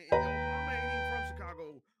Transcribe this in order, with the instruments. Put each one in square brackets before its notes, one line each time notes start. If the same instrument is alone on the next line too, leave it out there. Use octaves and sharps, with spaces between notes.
[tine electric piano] D#2 [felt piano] B4 A#5 B5 [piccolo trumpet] G5